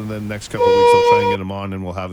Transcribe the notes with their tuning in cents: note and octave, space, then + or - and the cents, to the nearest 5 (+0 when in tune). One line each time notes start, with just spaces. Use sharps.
A#4 +45